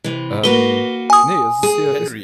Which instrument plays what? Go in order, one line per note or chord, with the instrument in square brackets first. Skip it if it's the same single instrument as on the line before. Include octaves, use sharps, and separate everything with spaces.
[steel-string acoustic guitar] C3 E3
[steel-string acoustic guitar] A#3 F#4 B4 [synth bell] G7
[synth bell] G#5 D#6
[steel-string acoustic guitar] G#4